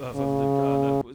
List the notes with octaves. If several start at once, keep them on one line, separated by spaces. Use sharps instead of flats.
C#3